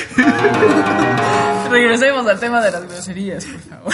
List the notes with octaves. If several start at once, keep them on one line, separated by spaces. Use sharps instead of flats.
A#2 A#3
B2
G#2
G2 G4
G#2
B2
A#2 G#4
G2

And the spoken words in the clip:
Regresemos al tema de las groserías, por favor.